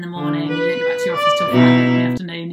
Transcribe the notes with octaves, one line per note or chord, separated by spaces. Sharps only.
D3
B4
D5
B2 D#4 E4